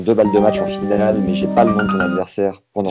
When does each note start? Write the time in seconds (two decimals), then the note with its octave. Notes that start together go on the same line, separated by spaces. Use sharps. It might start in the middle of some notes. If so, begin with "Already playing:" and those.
0.25 G3 A#5
0.36 G4 G5
0.47 D#5
0.55 G4 D5
0.68 G4
0.83 G4
0.97 G3
1.13 C4
1.27 G3
1.42 D#4
1.57 G3 D#5
1.67 G3 D6
1.79 F6
1.86 G3 D#6
2.00 C4 F6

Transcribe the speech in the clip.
deux balles de match en finale, mais j'ai pas le nom de ton adversaire pendant